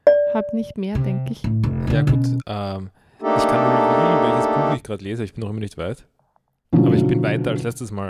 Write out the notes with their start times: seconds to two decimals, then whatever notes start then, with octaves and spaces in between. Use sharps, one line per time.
0.07 D5
0.95 C3
1.44 A2
1.64 F1
1.87 B2 D3
2.07 B2 C#4
3.22 A3 A#3 D4 D#4 G4 A4
6.73 B2 D3 F3 F#3 C#4 E4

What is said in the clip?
Hab nicht mehr, denke ich. ja, gut. Ähm, ich kann revealen, welches Buch ich gerade lese. Ich bin noch immer nicht weit. Mhm. Aber ich bin weiter als letztes Mal.